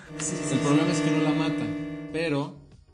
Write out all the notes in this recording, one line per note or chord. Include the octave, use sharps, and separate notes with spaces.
D#3 E3 D4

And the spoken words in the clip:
Sí, sí, el problema es que no la mata. Pero,